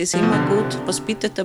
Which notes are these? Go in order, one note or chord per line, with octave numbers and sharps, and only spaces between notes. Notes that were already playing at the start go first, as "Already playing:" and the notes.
F3
B2
D3
C3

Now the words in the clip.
ist immer gut. Was bietet der